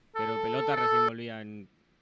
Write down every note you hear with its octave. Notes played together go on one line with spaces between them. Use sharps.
A4
A4